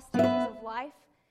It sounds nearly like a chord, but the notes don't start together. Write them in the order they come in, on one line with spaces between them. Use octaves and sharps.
B3 E5 B4